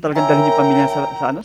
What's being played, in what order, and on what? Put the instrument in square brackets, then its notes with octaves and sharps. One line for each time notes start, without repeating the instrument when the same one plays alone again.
[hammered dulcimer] E4 A#4 [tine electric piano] C#5 E5 G#5 [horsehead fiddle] G5 [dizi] A#5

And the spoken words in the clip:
talagang dalhin yung pamilya sa, sa, ano,